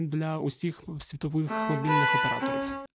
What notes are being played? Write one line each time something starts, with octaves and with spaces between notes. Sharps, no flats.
A3
B4 A5
C#4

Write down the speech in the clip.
для усіх світових мобільних операторів?